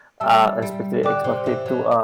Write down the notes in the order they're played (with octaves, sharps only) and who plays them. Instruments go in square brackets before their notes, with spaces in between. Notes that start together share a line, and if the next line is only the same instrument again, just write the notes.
[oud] G3 [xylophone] E5 A5 E6
[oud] G3
[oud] D3 [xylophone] D5 G5 D6 F#6
[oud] C3
E3
F#3